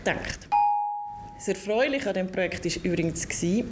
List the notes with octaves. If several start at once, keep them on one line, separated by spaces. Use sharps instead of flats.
G#5 A#5